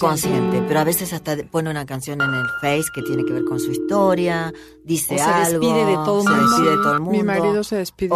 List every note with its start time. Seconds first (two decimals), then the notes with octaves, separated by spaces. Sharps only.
0.23 F#3 A3 A#3 D4 F#4 G4
2.20 F6
3.00 D#4 F4 A4
6.27 D6 E6 F6